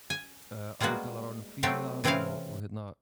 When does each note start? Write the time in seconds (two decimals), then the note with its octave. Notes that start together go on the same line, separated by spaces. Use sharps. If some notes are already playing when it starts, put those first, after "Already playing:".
0.10 G#5
0.80 G3 G#3 A#3 B3 F#4
1.63 F#3 A3 C4 G4 E5
2.04 C3 E3 C4 C#4 E4 F5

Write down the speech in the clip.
uh, að þú talar á um kvíðan og, og hérna,